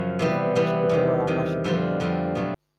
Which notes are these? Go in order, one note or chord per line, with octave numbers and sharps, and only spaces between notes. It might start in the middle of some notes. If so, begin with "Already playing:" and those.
Already playing: F#2 C#3 F3
C3 E3 G3 B3
C3 E3 G3 B3
E2 C3 D#3
E2 C3 D#3
F2 D3 G3 C4 F4
F2 D3 G3 C4 F4
B2 F#3 A3 C4